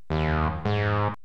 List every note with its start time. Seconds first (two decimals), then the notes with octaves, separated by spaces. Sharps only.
0.10 D#2
0.65 G#2